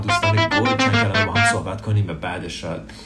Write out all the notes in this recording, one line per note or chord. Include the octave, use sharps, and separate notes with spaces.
F4
E4
E4
D4
C4
C4
A#3
A3
A#3